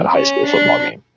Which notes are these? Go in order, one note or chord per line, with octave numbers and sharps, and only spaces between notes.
C#4
D4